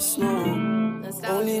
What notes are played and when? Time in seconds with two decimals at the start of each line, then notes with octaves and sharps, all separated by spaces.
0.22 A#3
0.30 G4
0.37 A#4
0.45 D#4
0.52 A3